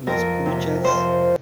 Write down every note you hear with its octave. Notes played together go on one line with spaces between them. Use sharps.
F2 A#4
C3
F2 C5